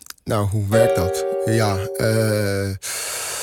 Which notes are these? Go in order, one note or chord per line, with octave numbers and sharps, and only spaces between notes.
G4 A#4 C#5 F#5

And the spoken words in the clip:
nou, hoe werkt dat? Ja, uh,